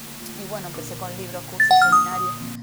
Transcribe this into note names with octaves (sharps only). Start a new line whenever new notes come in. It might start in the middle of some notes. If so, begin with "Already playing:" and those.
A6
F#5
F6
D#6